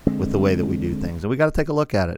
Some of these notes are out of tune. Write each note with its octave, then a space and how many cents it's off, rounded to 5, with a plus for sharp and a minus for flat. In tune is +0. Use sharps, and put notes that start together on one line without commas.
D3 +0 G#3 +0 C4 +10